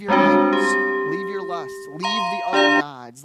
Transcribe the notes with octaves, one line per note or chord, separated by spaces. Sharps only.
G3 G#3 C4 D4 F#4
G4
F5 A#5 C6
D4 G4 D5 F5 A#5